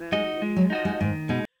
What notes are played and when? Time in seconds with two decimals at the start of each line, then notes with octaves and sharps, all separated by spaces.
0.12 G#3 D#4 F#4 D#5
0.42 G#3
0.56 F#3
0.70 D#4 F#4 D#5
0.85 G#3
1.00 G#2 D#3
1.29 B2 G#3 D#4